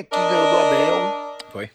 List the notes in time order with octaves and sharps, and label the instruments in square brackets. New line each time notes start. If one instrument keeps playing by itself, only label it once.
[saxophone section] D4 A#4 D5 D#5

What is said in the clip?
aqui, ganhou do Abel, Foi.